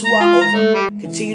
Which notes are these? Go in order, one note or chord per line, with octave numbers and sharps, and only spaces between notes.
A#5
F4
A#5
A3
G3